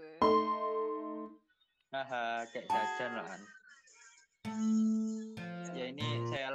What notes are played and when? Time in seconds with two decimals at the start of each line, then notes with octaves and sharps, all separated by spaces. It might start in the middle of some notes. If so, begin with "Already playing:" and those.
0.21 A3 D#4 C6
2.70 F#4 G#4 A5
4.45 A3
5.37 F3
6.00 A#2